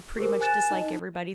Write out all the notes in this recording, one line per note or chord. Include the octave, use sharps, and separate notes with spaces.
G4 G#4 A#4 C5
G#5 F#6 A6 E7
D#4 D#5